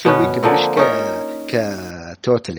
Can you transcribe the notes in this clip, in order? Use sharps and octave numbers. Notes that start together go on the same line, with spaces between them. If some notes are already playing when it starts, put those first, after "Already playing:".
B2 B3 C#4
D3 F3 A#3 C4
C#4 D#4 A#4